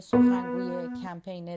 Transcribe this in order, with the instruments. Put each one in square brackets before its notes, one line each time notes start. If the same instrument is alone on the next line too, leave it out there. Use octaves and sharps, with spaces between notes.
[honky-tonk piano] B3